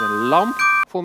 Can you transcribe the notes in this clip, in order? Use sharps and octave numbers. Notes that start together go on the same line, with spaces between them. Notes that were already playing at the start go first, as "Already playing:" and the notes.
Already playing: C6 D#6 G6
D6 G6 D7